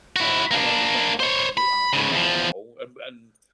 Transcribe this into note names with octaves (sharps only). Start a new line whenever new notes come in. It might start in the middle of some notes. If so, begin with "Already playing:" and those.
E4 F#4
A#3 D4
C5 C#5
B5
G#2 C#3
E2 F3